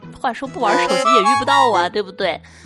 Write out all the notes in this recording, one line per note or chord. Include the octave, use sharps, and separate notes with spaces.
F3 B4
C4 C#4
E5 D6 E6
G#5 C#6
A#5 B5
F3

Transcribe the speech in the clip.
话说不玩手机也遇不到啊，对不对？